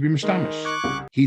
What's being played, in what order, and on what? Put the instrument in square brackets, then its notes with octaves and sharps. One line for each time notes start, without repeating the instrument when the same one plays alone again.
[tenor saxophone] D#3 [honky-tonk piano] G#3
[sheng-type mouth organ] C#6 D6 F#6 [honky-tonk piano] G#6
[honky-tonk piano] C2 C#3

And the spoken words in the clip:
be mishtamish. He